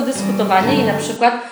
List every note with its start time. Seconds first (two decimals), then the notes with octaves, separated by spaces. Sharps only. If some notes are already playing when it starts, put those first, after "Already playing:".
0.15 E2 B2 G3
0.60 G2 D3 F#3 A3 E4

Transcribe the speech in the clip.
dyskutowanie i na przykład